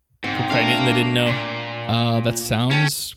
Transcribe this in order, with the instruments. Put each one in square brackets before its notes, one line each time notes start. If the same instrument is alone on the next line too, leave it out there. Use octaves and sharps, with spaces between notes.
[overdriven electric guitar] G#2 [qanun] C4
[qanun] A3 D4 [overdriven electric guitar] A#4 F5
[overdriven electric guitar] A#2
[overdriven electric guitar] C#4 [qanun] G5 A5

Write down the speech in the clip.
were pregnant and they didn't know? uh, that sounds.